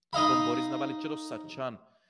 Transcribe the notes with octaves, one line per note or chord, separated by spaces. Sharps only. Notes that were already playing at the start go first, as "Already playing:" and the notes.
D#4 D#5 F5 B5